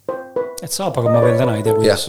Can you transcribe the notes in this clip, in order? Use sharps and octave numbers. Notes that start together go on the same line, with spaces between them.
C5
B4
D#5
D5
B4 C#5
B4
A4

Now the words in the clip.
et saab, aga ma veel täna ei tea, kuidas.